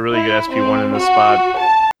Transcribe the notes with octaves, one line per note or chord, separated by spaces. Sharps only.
E4
C4
F#4
A5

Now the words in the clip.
really good SP one in this spot.